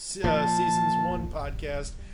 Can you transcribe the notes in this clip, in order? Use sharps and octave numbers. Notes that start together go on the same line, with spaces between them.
A#2 F3 A5